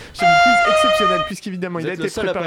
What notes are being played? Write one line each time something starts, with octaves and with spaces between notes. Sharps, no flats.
F5
D#5